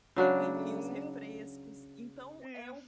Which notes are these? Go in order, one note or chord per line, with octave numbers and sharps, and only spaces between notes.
C#3 F#3 D4